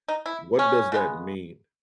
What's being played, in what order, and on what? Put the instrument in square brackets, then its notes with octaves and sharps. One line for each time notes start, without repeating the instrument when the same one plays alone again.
[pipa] D#4
E4
C#4
C#3 G#3 B3